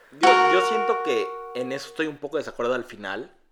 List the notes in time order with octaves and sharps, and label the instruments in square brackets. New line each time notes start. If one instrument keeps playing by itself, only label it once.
[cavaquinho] F#4 A#4